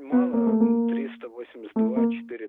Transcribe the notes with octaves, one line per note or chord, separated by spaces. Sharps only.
B3
A#3
A3
A#3
A3
A#3